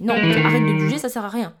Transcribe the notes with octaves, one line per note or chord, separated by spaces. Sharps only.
A#3
G#3
E3
A3
D#3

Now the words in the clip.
Non, arrête de juger, ça sert à rien.